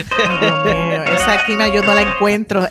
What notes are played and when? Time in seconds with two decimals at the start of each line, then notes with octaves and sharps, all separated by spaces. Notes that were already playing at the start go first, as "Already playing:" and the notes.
0.11 C5 D#5
0.26 D#5
0.30 F#3 A#3 C#4 C#5 F5
0.69 F3 G#3 C#4
1.06 F#3 A#3 C#4 C#5 F5
1.20 D#5 F#5
1.32 D#5 F#5
1.44 F#3 C4 C#5 F5
1.82 C#3 G#3 C4 C#5 F5
1.93 C#5
2.01 C5 D#5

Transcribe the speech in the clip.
Ay, Dios mío, esa alquimia yo no la encuentro.